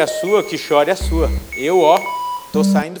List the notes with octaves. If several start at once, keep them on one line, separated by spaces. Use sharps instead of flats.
D#5
C#7
C2
C#7
B5
G3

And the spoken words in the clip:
a sua, que chore a sua. Eu, ó, estou saindo